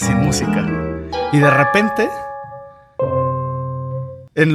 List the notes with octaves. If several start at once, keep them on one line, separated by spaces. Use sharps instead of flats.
E2 A#2 G3 C#4 A#6 D7
D2 F#5
E3 G#3 A#3 F#6 D7 E7
D#2 E4
A#3 B4 G5 G#5
C#5 G#5 D6 G#6 A6
F#2 C3 C5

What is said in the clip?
sin música. Y de repente, en